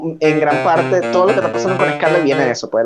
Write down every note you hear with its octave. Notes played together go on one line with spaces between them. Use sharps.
D#3
C3
C3
A#2
C3
A2
A#2
C3
D3
D#3
D#3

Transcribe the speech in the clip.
en gran parte todo lo que está pasando con Scarlett viene de eso, pues de